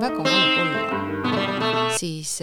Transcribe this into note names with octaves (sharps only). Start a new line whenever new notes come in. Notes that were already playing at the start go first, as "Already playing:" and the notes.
Already playing: A3
D#4
C4 D#4
D#4
D#4
A3
G2
D#3
B2 B3
A3
G3
B2
G3
B2 A3
B2 A3